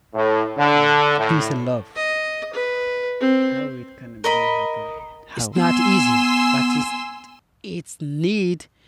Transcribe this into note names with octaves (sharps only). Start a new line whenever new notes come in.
A2
D3
A2
D#5
B4
C4
A#4 D#5 B5
B3 G#5 C6 E6